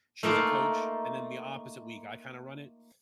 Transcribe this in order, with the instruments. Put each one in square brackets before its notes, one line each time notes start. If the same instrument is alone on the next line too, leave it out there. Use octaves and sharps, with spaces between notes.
[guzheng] A3 A#3 D#4 F4